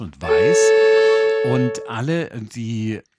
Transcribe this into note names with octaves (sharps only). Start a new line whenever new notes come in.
A4 C#5